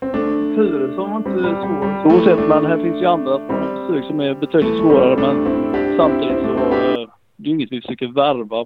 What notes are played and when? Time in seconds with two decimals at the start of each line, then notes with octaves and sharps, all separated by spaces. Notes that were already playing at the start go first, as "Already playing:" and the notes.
0.02 C4
0.14 A3 D4
1.26 G3 C4
1.44 G3
1.63 G3
1.82 G3
2.10 E3 A3
2.38 A3 D4
3.49 G3 C4
4.61 E3 A3
4.79 A3
4.89 G3 C4
5.18 A3 D4
5.46 C4 E4
5.74 D4 G4
6.01 C4 E4
6.30 C4 E4
6.44 A3 D4
6.57 C4 E4
6.71 D4 G4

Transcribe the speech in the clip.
Turesson var inte svår så sett, men här finns ju andra som man har försökt som är betydligt svårare. Men samtidigt så uh, det är inget vi försöker värva.